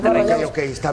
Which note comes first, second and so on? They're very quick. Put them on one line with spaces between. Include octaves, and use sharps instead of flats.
B3 F4 D5 D#5